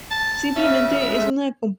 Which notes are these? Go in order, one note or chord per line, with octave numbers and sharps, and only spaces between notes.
A5
C#4 E5 F5
E3 C#4
G#3 A3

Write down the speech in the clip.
Simplemente es una